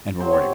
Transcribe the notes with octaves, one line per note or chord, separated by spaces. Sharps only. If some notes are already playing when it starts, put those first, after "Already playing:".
C3 F#3 C5
C#5